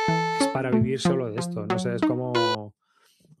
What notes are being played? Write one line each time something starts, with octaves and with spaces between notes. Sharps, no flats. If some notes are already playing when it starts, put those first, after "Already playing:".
Already playing: A4
E3
C#4
A3
F3
F3
F#3
D#4
F4 B4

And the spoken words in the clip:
es para vivir solo de esto. No sé, es como